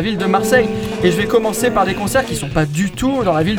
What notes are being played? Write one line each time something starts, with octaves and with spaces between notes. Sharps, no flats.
G#3
G3 A3
G#3
G3 A3
A3 B3
G#3 A#3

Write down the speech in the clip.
ville de Marseille. Et je vais commencer par des concerts qui sont pas du tout dans la ville